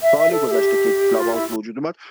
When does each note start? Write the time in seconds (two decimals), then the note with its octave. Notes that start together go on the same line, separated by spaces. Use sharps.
0.02 E5
0.17 E5
0.31 A4
0.46 A4
0.51 G4
1.19 F4
1.33 E4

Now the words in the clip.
سال گذشته که کلاب هاوس به وجود اومد